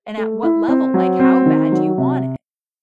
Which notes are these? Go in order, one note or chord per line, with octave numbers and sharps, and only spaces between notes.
A3
E4
C4
F#3
C4
D#3
F#3
C3